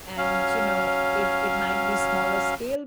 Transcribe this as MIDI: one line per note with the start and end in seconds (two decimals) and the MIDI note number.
0.17 2.54 54
0.17 2.54 61
0.17 2.54 77